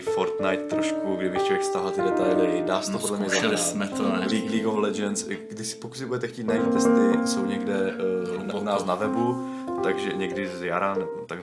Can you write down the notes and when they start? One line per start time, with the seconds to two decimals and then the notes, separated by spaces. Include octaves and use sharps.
0.07 A4
0.39 D4
0.72 D#4
1.36 G4
1.99 F4
2.11 D#4
2.22 D4
2.34 D#4
3.27 D4
3.92 C4
3.99 A#3
4.08 A3
4.17 A#3
4.55 A3
6.48 A#3
6.57 C4
6.66 A#3
6.75 C4
6.85 A#3
7.12 A#3
9.04 C4
9.67 F4
9.78 G4
9.88 F4
10.32 C5
10.96 A#4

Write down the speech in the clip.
Fortnite trošku, kdyby člověk stáhl ty detaily, dá se to no, podle mě zahrát. jsme to, ne? League, League of Legends, když si, pokud si budete chtít najít testy, jsou někde uh, na, u nás na webu, takže někdy z jara, tak